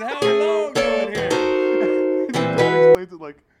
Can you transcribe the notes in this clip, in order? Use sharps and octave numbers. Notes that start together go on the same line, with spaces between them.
A3 G#4
A#3 A4 C#5 D5
E2 A2
D#4 F#4 A4 A#4 C5
A#2 E3 G3 C4
E3 F#4 B4